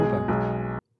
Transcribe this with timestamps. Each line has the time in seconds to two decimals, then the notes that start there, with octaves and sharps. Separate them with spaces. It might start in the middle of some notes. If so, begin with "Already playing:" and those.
Already playing: B1 B2 G#3 G#4
0.28 B1 B2 G#3